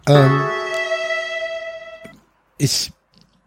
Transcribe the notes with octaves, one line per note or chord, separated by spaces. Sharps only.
F#4 G#4 A4 E5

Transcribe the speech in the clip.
Ähm, ich,